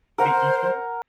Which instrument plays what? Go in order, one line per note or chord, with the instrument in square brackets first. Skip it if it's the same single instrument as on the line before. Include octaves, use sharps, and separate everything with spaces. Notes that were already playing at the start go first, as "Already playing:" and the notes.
[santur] A#4 F#5 A#5 [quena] C5